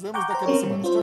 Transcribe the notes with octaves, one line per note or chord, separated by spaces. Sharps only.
F#5 G5 A#5 C#6 D6 G6
C5 A#5
C4 C#4 A#4 C#5
G3
F4 C5